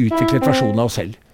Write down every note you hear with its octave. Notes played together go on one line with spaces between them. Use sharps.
E4
C4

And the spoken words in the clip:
utviklet versjon av oss selv.